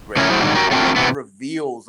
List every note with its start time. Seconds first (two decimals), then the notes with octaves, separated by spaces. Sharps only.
0.16 A2 C#3 C#4 E4 A#4 C#5
0.30 F#3 A3 E4 F#4 G#4 C5
0.42 G#2 D3 D#3 F#3 G3
0.55 F#4 G4 A#4
0.71 A3 C4 D4 F#4 A#4
0.96 C3 E3 B3